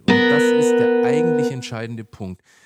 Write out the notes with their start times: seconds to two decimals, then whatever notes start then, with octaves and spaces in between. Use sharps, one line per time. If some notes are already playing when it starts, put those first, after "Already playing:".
0.08 B3 A#4